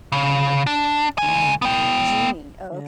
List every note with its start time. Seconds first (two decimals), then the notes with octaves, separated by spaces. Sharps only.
0.12 C#3
0.67 D4
1.18 C#2 G#5
1.62 B3 G5